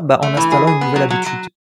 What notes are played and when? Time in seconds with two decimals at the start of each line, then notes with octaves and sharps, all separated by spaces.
0.23 A3
0.37 E3
0.52 G#4
0.67 G#4
0.81 B3
0.96 F#3
1.10 F#3
1.26 F#3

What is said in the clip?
Bah, en installant une nouvelle habitude.